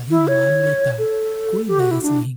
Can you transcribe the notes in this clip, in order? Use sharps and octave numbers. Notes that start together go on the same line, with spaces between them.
E4
C#5
A4
G4
F#4
E4
D4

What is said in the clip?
ही मान लेता। कोई बहस नहीं